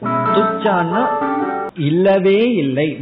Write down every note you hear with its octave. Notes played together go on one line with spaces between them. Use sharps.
B2 G#3 C#4 E4
F#3 A3 C#4 D#4 A4 E5
F3 A5
G#4 A4 C5 D5 A5
C#4 D4 G4 A4
G3 F#4 A4 F#5